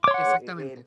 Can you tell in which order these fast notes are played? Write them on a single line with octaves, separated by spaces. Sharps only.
D6 C#5 C6 F#5